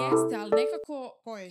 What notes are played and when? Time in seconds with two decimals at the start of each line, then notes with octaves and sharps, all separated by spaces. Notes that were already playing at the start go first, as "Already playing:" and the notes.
Already playing: C3
0.12 E4 A4
0.52 A4 D5